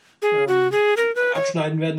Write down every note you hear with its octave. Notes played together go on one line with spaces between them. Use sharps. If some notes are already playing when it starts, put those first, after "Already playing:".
G#4
F#4
G#4
A#4
B4
C#5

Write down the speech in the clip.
ähm, abschneiden werden.